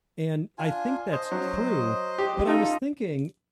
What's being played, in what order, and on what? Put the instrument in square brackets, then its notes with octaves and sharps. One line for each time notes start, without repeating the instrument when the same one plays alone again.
[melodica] D4 F4 G#5
C5 D#5
[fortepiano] F#3
G4
[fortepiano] D#4 [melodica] F4 A4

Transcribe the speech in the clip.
And I think that's true, but I was thinking